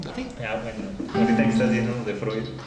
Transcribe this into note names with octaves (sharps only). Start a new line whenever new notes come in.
A#2 A3 A#3 G4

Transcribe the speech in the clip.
¿Sí? Ah, bueno. Ahorita que estás diciendo de Freud,